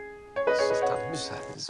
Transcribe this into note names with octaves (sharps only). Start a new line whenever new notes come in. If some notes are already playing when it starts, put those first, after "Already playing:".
Already playing: G#4
C#5
B4 D#5
G#4 C#5
B4 D#5
C#5 F#5